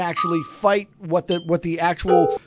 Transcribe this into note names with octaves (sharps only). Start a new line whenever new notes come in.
D6 D#6
G7
G#4 A4 B4 G5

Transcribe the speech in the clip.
actually fight what the what the actual